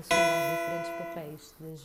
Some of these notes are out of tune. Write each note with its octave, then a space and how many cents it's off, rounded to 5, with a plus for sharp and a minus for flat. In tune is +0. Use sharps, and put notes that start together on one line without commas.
E4 +40 B4 +0